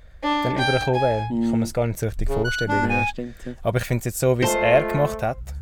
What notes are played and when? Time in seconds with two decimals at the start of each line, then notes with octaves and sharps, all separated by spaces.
0.23 D4
0.58 G5
0.95 G#5
2.27 C#3
2.45 F#6
2.68 D4
2.90 G#5
4.42 G#3 A3 F4 C5 A5